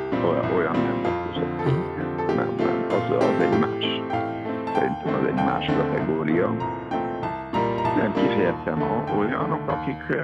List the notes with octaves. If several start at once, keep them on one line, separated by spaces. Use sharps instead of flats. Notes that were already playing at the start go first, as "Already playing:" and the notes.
Already playing: C2 G4
A#2 G3 C4
C2
A#2 G3 C4
F2 F4
D3 F3 C4
A4
F2 G4
D3 F3 C4
A4
A#2 G4
A3 C4 F4
A#2 F4
A3 C4 G4
F4
A2 G4
A3 C4
G5
A2 F5
A3 C4
A5
D#2 G5
D3 A3 C4
D#2 G5
D3 A3 C4
C2
A#2 A3 C4
C2 A#5
A#2 A3 C4 G5
C2 A5
A#2 G3 A#3 A#5
A#5
C2 A5
A#2 G3 A#3
D#2
D3 A3
D#2 G5
D3 A3
D#2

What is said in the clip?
olyan, olyan nem volt közöttük. Uh-huh nem, nem, az, az egy más. Szerintem az egy más kategória. Nem kifejezetten olyanok, akik,